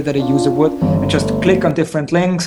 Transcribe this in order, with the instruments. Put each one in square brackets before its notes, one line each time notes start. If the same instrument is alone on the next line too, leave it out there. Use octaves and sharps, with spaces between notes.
[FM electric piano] C#4 D4 F4
[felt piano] G1
[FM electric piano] A3